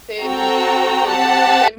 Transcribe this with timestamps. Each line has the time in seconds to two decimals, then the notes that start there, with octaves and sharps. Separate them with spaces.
0.20 C4 F#4 A4 G5 A#5
1.07 C4 G4 F#5 A5